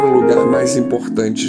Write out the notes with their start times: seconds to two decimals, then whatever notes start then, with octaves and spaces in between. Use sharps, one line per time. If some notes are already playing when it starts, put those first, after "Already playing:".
Already playing: G#4
0.21 A#4
0.37 C5
0.52 C#5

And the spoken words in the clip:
o lugar mais importante